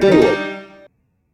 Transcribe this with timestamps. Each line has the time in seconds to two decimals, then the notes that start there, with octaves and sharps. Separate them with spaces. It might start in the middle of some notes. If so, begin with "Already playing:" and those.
0.01 G3
0.11 D#4
0.22 G3